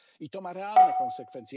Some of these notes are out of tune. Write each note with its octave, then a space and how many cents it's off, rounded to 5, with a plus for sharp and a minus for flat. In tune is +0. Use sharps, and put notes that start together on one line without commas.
F#5 +10